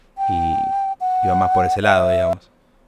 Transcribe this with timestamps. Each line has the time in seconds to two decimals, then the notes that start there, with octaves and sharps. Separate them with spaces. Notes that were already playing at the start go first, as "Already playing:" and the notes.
0.18 G5
1.01 F#5
1.83 E5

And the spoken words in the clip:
y iba más por ese lado, digamos.